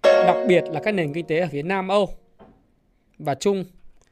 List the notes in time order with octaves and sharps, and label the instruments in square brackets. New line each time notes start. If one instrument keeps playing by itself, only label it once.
[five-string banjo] A#3 F#4 C#5 D#5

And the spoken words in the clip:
đặc biệt là các nền kinh tế ở phía Nam Âu và Trung,